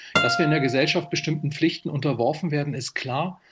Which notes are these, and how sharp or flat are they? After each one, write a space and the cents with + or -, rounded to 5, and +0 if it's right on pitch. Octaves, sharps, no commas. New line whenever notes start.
F5 -5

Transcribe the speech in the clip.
Dass wir in der Gesellschaft bestimmten Pflichten unterworfen werden, ist klar.